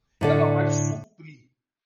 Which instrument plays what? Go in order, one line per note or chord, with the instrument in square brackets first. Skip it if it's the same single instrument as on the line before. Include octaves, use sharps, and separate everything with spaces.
[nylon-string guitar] A2 D3 D5